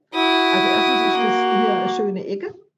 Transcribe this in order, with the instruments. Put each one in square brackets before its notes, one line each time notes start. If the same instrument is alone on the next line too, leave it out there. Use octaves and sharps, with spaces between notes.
[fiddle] E4 D#6 [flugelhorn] F#4
[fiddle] A#3